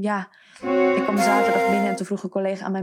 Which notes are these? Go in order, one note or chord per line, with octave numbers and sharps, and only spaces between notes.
C4 F#4 C#5
C4 A#4 F5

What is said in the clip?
Ja, ik kwam zaterdag binnen en toen vroeg een collega aan mij...